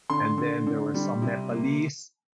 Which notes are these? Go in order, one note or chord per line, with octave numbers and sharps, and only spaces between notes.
D3 C6
D3
D3
G3
C3
A#3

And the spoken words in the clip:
and then there were some Nepalese,